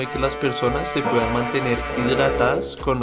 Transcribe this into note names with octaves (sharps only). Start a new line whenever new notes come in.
D3
A#3 B3 D4
C#2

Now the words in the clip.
de que las personas se puedan mantener hidratadas con